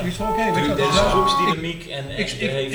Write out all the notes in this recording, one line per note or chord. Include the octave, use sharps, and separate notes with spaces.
A4
F#3
A3
B3
C#4